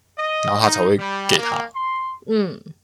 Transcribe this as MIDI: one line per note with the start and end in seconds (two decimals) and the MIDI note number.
0.17 0.55 75
0.60 0.86 63
0.97 1.33 55
1.36 1.63 58
1.74 2.13 84